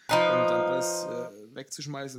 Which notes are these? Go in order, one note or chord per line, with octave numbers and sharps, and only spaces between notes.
F3 D#4 B4